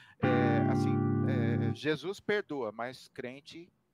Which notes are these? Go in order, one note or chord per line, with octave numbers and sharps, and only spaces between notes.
G#2 C#3 A#3 D4 F4 G4